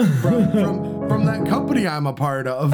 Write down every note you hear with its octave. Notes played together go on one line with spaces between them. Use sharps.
F#2 E5
C#3 E3 G#3
F#2 C#5
C#3 E3 G#3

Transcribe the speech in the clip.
from from from that company I'm a part of.